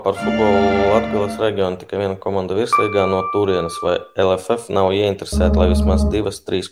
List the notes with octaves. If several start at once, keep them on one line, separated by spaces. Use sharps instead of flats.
D2 D#4 D5 F5
D6
D2 G#3